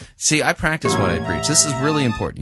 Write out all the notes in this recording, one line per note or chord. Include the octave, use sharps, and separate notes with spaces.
A1 C3 F#3 A#3 C#4 E4 G4 G#6
E5 A#5
A5 D#6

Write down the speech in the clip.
See, I practice what I preach. This is really important.